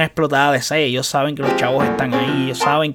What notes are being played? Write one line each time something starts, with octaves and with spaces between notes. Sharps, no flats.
F3 G#3 C4 G4
C2 F#2 A#2 A3
C4 C#4 G#4
C3 F3
A#4 A5 C6 D#6